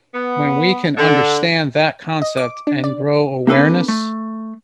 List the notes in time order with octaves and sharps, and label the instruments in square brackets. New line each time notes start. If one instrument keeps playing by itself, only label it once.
[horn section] B3
D3
[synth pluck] D#5
D6
D4
D5
[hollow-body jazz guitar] A#3 C4 D4 A4 B4
A3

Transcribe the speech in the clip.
when we can understand that concept and grow awareness